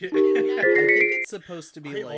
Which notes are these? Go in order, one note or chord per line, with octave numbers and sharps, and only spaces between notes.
D#4 G4 A#4
F4 G#4 C5 A6 B6
A#6 C7
B6 C#7
C7 D7